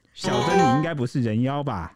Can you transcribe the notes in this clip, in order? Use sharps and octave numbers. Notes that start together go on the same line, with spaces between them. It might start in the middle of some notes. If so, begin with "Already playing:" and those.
F#3
G#3
B3
G4
C4